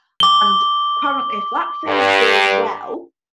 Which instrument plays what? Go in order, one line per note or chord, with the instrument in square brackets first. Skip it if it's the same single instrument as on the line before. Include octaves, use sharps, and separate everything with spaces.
[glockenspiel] D6 G7
[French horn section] G2